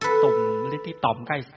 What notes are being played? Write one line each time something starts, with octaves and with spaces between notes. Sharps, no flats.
A4 B4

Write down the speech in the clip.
ตุ่มหรือที่ต่อมใกล้